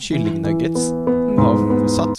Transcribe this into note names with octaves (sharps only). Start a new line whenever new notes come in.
E3
E3
B3
B3
G#2
B3